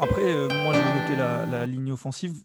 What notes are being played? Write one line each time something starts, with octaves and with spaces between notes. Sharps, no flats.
B4 C5
G5
E3 D4 G4 D5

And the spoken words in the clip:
Après, euh, moi, je me notais la, ligne offensive.